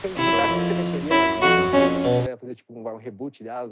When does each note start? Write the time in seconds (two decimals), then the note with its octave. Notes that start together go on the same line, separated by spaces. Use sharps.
0.17 C3 E4
0.32 F#2
0.48 F2
1.10 F#2 E4
1.42 F2 F#4
1.57 F#2
1.73 F2 C#4
2.04 B2